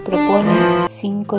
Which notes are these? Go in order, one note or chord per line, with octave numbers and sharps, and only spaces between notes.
D4
E3 F3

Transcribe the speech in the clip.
propone cinco